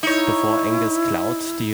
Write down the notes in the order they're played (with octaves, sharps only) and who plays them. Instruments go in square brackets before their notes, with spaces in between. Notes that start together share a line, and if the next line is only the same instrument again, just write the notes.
[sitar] D#4 C#5 [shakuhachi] E4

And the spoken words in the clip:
Bevor Angus Cloud die